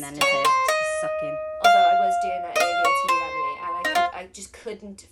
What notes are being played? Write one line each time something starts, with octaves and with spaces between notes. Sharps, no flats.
C#5
C5
D#5
F5
D#5
F5
C#5
C5
D#4
F4